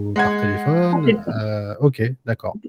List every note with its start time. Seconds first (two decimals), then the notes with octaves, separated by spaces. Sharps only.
0.16 G#3 F#5 G#6